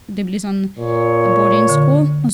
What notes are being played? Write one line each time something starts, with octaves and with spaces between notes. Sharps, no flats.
A#2 C#5
D3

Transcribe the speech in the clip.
Det blir sånn boarding school, og